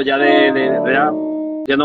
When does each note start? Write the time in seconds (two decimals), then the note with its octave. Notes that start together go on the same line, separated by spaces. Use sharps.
0.18 D#4 F4
0.56 D#2 D3 F#3 A3 D4 E4
0.94 D#4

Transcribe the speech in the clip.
ya de, de, de ya yendo